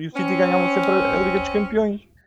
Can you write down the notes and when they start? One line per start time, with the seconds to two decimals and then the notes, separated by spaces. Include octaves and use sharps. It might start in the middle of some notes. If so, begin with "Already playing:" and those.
0.15 C4 C#4